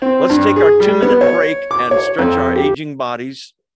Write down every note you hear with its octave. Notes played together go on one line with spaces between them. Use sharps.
C4
G2
G#4
G3
B3
C#5
D6
C#5
F2
G4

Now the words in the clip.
Let's take our two minute break and stretch our aging bodies,